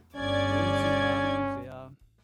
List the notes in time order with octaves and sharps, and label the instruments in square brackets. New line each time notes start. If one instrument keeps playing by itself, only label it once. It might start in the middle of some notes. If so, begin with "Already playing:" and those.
[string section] G1 D5 G#6 [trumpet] C#4